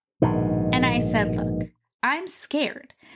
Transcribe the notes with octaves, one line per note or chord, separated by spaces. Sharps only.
A#1 G#2 B2 D#3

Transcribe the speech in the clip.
And I said, Look, I'm scared.